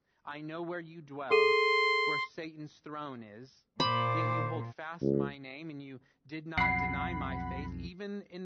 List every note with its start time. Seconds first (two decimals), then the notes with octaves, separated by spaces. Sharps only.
1.31 G#4 A4 C6 D#7
3.80 A#2 C5 B5 D6
5.02 C#2
6.58 B1 F2 F#5 B5 C7